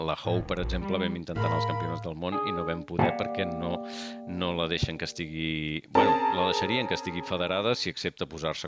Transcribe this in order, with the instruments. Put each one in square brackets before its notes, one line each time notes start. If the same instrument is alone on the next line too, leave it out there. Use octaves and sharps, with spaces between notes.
[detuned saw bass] A2
D#1
A#1
G3
[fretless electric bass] A2 [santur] G#3 F5 [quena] A#4 [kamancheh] B5
[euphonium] D4 [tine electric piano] G#4
[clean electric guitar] A#3 G4 D5 F5 F#5
[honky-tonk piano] C4 C#4 G#4 A#4 A5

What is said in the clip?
la Hou, per exemple, vam intentar anar als campionats del món i no vam poder perquè no, no la deixen que estigui... bueno, la deixarien que estigui federada si accepta posar-se